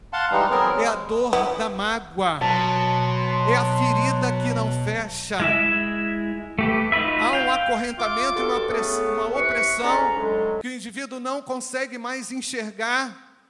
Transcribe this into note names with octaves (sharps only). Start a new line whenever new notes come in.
F5 F#5 A5 C6
E3 G3 G#3 D#4
F#3 B3 C4 G#4 A#4
G#3
B3 E4
B2 F#3 A5 C6
G#3 E4 E5
A3 G4 B4
D#4 F4 F#4 B4 E5
F5 G5
F4 E5 C6 D6
G2 F#4 A4
C#3 A3 B3
C3 E3 B4 C#6
D2 G#2 C#4 D5 A#5
A2 D3 F#3 G#3